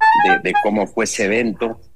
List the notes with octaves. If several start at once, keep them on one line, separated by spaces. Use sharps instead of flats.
A5
A#5
G#5
G5
G#5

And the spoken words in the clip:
de, de cómo fue ese evento